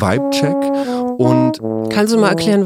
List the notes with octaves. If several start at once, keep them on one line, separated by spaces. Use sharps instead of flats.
C#4
B3
D#4
A2
E3